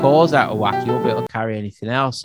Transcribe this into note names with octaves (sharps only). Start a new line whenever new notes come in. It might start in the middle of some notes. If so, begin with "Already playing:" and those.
Already playing: C3 F#3 E4
D#3
B2
B2
F#3
B2 G4
B2 A4
F#3 A4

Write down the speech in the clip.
core's out of whack, you won't be able to carry anything else.